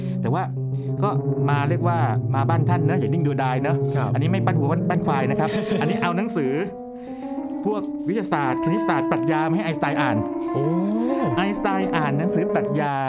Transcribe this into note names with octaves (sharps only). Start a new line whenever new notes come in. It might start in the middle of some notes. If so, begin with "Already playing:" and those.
Already playing: C3 F#3
C3
C#3
C3
C#3
D3
C#3
C3
B2
A#2
B2
A#2
C3
C3
A2
A#2
B2
C#3
C#3
C#3
C3
B2
A#2
A#2
D3
D#3
E3
F#3
G#3
A3
A3
G#3
A3
A3
A#3
A#3
B3
C4
C#4
D#4
D4
E4
E4
E4
E4
D#4
D4
C#4
D4
D#4
F4
E4
F4
E4
D#4
E4
F4
F4
D#4
D4
C4
B3
B3
A#3
G#3
G3
G#3
A3
G#3
G3